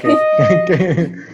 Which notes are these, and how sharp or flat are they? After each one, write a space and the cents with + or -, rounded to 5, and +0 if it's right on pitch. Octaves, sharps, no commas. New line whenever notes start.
D#5 -5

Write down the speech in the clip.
¿qué, qué, qué-